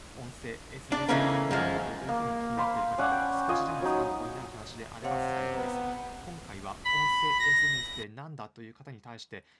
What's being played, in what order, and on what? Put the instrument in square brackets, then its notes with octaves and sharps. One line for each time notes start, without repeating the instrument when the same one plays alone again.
[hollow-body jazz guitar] D4 D5
C#3 E3 A3 A#3 C#4 D#4
F#2 F3 G#3
[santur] A#3
C5 F5 B5 C6
C#4 D5 F#5
G5
F4 D#5 G#5
F#3 D#4
[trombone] C3 [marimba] C#5 F5 F#5
[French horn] B3 [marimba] A#5
[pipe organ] B5
A#6